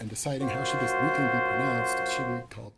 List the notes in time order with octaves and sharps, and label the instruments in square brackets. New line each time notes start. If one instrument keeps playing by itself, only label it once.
[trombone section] F#2 F4 F#4 C5